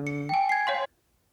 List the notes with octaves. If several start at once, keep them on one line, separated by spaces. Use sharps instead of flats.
C#7
G5 G#5
G#6 C7
C#5 F5 C6